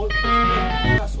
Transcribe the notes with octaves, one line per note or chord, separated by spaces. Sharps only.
D#5
A#3 D#6
F#3 A#3
F#5
A4
G#2 B2 F#4